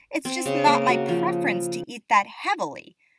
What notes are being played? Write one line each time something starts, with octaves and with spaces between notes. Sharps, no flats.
C4
C#3
A#3
F#4
F3